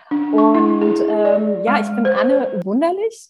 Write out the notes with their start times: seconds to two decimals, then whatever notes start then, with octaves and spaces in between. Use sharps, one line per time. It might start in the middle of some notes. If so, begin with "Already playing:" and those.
0.11 D4
0.38 C#6
0.55 E4
0.82 G#4
1.25 D5
1.67 G#3
2.05 C5
2.30 C5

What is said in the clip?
Und ähm, ja, ich bin Anne Wunderlich.